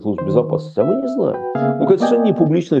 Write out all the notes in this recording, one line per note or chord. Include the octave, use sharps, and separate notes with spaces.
D#3 C5
E5
F#4 B4 G5
C#3 A#3 B3 G#4 E5 F5
A#3 B3 D5 D#5 G5 G#5